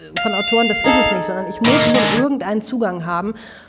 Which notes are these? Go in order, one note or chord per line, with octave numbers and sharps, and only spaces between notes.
F5
D#4 G#4 A4
A2 D#3 A#3
D3 G#3